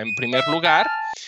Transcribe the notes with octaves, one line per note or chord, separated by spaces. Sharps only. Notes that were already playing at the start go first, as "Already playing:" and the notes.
D#7
E5
G#5 A5 F6 A6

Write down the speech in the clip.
En primer lugar,